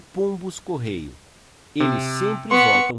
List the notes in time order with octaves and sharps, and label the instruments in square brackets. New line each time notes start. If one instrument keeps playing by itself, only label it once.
[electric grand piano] C3
[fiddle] B3 [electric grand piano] C6 [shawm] C#6